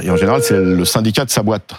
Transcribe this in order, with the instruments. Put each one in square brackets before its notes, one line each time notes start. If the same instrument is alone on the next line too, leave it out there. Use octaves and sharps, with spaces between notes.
[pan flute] A#4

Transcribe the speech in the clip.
Et en général, c'est le syndicat de sa boîte.